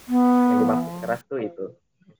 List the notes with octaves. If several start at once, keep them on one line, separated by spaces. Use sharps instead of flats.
B3